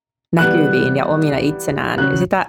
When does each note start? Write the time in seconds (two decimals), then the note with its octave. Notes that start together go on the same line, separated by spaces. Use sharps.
0.38 E3 G3 B3 F#6
1.98 C#3 F#3 C#4 F#6